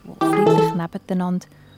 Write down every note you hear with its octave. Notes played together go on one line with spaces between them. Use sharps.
E3 G4
G#4
E3 A4
A4